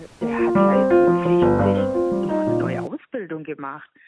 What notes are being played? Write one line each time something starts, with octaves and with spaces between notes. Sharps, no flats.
A#3
F4
G3
C4
F4
F3
F3
G1
G2
C4
F4
G3
D#4
A#2
F3